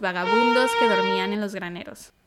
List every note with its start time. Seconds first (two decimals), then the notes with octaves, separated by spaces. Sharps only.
0.24 A#4
0.66 A#4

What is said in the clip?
vagabundos que dormían en los graneros.